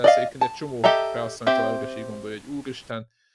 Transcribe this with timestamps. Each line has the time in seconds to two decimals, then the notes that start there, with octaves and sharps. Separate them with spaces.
0.04 D5 D#5 F5
0.41 A5
0.84 G4 A4 D#5 E5 A#5
1.47 C4 G4 C5 E5